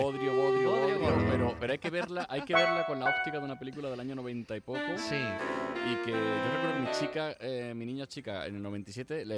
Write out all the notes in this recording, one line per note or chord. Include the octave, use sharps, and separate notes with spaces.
G4
E2 G#2
E5 F#5 C#6
F#5
D4
A3 E4
D2 C3 E3 C4 C#4
A#3 F4
E3 C4
D3 D4 E4 F#4 D#5